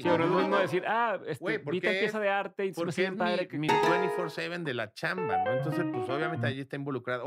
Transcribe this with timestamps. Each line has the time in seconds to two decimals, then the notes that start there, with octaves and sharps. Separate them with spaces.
0.04 F2 G3 B3 D4 D#4
0.19 G3 E4
0.37 C4 C#4 D#4
0.50 D3 A3 E4 C5
0.66 F#3
3.69 G#4 F#5 A5 A#5
3.83 E4 F4 A#4
5.18 A4
5.32 F#5
5.46 C5
5.59 C#3
5.72 D#4
5.94 F#4
6.09 F4
6.22 F4
6.36 A#2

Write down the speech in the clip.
Sí, o no es lo mismo decir, ah, este, ¿por vi tal pieza de arte y se me Porque es bien padre mi, que- mi que- 24-7 de la chamba, ¿no? Entonces, pues obviamente allí está involucrado.